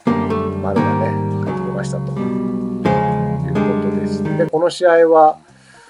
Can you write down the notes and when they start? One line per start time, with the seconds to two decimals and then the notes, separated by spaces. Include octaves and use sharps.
0.07 F#2 D3 G3 A#3
0.30 A3
0.76 G#2 D#3 G3 A#3
1.46 C#2 C#3 F#3
2.17 B1 B2 G3
2.85 E2 C#3 F3 G#3
3.55 F#2 D3 G3 G#3
4.25 D#3 G3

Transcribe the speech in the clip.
丸がね、帰ってきましたと。いうことです。で、この試合は、